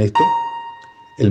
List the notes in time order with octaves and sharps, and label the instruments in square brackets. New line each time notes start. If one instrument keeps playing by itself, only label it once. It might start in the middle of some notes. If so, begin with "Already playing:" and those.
[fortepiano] A#5